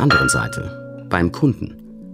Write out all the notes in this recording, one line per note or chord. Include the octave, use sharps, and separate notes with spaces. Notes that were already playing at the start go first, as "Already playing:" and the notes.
F6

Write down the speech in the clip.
anderen Seite, beim Kunden.